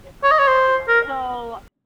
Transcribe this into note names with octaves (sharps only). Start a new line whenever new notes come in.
C#5
D#5
C#5
C5
A#4